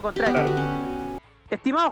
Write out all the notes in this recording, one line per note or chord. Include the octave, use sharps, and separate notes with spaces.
G4
B3
D3
F#4
C#4